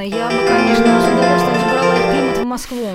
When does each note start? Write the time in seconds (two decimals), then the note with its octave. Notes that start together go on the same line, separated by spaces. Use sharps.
0.12 E3
0.30 E3 G4
0.47 A2 F4
0.58 G4
0.67 A#3
0.86 F3 E4
1.04 E2 E4
1.22 F3 F4
1.41 D3
1.54 A4
1.59 F3
1.69 A4
1.77 F3
1.83 A#4
1.96 G2 G4
2.15 E3